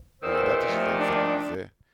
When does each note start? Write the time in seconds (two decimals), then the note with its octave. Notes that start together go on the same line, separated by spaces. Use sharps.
0.23 E2 A#2 D#3 C5 E6
0.67 C3 F3 A3
1.00 D4